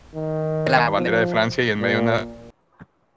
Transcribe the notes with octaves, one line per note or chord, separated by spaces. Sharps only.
D#3
F3
A#2